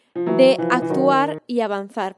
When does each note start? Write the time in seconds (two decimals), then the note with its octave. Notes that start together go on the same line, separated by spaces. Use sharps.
0.15 F3
0.26 E3 F#3
0.58 E3 F3
0.82 E3
0.90 D#3 F#3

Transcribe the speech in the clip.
de actuar y avanzar.